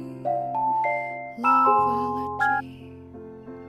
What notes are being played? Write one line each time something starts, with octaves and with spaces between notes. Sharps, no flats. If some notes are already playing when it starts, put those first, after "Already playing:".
D5 F5 F#5
A5
D5 F5 C7
G#5 A#5 B5 E6 F6 E7
G#4 C5 G#5 C6
G5 G#5 F6 G#6